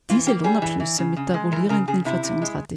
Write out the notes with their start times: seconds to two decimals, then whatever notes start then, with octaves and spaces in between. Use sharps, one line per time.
0.09 E3 F4
0.27 A#3 G4
0.44 G3 G#4
0.62 E3
0.80 E3
0.98 C#3
1.16 C#3
1.34 G#3
1.52 E3 A#4
1.69 C#3 A#4
1.88 C#3 G#4
2.05 C3 E4
2.23 C3
2.42 G#3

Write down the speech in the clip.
diese Lohnabschlüsse mit der rollierenden Inflationsrate,